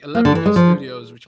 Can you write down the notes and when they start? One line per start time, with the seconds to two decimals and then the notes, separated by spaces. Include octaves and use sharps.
0.15 A#3
0.25 D3
0.35 E3
0.46 G#3
0.56 F3